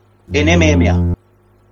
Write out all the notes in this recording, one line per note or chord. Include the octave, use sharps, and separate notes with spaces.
F2